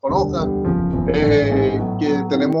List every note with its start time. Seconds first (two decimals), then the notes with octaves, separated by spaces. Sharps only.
0.08 E1 D2 D3 G3 B3
0.37 E1 D2 D3 G3 B3
0.65 F#1 E2 C#3 F3
0.93 F#1 E2 C#3 F3
1.20 A1 G#2 E3 A3
1.49 A1 G#2 E3 A3
1.76 A2 F#3 B3
2.04 A2 F#3 B3
2.33 C3 D#3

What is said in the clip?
conozcan, eh, que tenemos